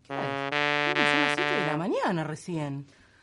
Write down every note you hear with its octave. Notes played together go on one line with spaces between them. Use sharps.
C#3
D3
D3
D3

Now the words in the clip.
¿Qué hora es? Uy, son las 7 de la mañana recién.